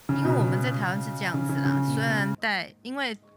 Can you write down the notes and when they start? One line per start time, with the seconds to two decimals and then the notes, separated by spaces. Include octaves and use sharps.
0.09 C#3
0.25 B2
0.40 C#3
1.34 C#3
1.49 C#3
1.65 C#3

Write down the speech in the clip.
因为我们在台湾是这样子啦，虽然戴，嗯、因为。